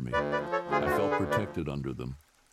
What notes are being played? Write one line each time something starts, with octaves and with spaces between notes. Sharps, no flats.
D2 B4 D5
B4 D5
F3
A4 C#5
D2
F4 G#4
F#4
D3 F4
G#4 B4
D2
B4 D5
F3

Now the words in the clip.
me. I felt protected under them,